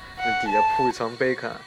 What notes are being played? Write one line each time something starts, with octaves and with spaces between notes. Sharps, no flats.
F#5
A5